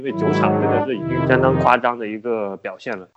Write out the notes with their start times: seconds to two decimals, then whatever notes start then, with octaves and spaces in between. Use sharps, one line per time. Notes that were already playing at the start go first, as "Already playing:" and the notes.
0.10 G#2 D#3 F#3 E4
0.53 D4
0.95 F2 C3 D#3 E4
1.37 D#4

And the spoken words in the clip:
因为九场真的是已经相当夸张的一个表现了。